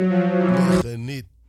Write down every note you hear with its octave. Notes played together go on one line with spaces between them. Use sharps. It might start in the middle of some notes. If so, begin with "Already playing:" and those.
Already playing: F#3
F3
E3